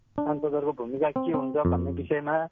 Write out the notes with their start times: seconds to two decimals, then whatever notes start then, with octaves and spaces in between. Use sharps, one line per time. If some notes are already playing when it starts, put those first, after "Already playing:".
0.18 D4
1.16 C4
1.34 C4
1.65 F2